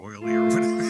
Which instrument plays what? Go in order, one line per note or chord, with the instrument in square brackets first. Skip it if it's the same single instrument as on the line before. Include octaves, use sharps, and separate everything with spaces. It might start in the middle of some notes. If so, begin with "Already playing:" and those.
[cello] A3 F4